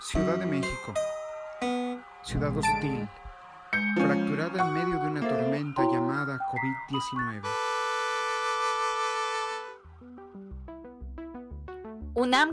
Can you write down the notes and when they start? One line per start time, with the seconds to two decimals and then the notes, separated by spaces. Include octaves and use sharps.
0.15 F#2
0.63 C5
0.96 D#5
1.62 B3
2.28 A1 B2 G#3
2.63 D3 G#3 A5 D7
3.73 G#3 G6 C#7
3.96 F3 C#4
4.59 F#4 F#5 C#6
5.22 A#3 A4 C5 E5
5.76 E4 F#4 C#5 G5 A#5 C6
6.15 F6
6.40 G5
6.56 A#5 B6 C7
6.93 B5 D#6 F#7
7.16 C#6 F#6 A6
7.44 A4 B4 D6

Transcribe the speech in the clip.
Ciudad de México. Ciudad hostil, fracturada en medio de una tormenta llamada COVID-19. UNAM